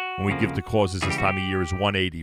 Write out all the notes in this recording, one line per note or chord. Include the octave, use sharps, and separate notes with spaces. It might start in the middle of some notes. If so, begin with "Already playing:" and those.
Already playing: F#4
F2 C#3 F3 A#3
C#2 C#3 E3 G3 G#4
G4
F#4
G4